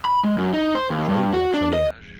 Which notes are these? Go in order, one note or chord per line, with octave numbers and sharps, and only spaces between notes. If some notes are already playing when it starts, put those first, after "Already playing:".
B5
G#3
F#2
D#4
C5
D#2
G2
F#4
D4
D#5